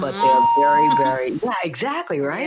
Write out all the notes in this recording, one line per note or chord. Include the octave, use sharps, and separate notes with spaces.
A#5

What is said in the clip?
but they're very, very, yeah, exactly, right?